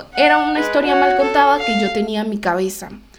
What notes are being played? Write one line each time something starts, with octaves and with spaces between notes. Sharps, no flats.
F#5
G#3 B4
F#4 C#5
A4
F5